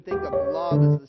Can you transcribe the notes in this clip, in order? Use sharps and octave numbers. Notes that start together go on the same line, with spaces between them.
G4
C#5
D3